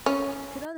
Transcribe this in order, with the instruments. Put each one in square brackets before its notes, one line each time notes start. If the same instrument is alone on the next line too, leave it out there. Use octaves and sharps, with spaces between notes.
[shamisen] C#4